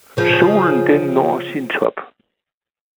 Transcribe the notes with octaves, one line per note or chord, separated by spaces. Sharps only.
C#3 F3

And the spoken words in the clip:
Solen, den når sin top.